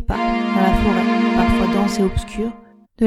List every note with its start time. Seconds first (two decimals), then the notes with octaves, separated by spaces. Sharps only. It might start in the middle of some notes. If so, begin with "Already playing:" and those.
0.11 G#3 A#3 F4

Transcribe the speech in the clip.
pas dans la forêt, parfois dense et obscure, de